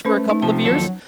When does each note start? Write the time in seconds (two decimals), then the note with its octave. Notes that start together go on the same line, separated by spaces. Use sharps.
0.05 A3 C#4 B4 C5
0.30 D#4
0.42 C3 F3 A5
0.65 D#2 F3 F#3 A4